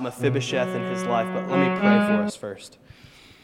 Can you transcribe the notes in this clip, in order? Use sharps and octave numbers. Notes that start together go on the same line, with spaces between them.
B2
F#3
F#3
G#3